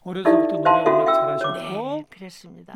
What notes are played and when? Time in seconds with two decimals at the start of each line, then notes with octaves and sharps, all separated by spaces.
0.25 D#4 E4 G4 A4 D5 E5
0.65 C5 E5 F5 A5 C6
0.86 C#4 F#4 A4 E5
1.06 E5 G5 E6
1.41 C#5 D6